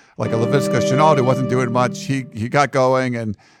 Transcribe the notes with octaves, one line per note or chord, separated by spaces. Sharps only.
C2 D#3 G3 D5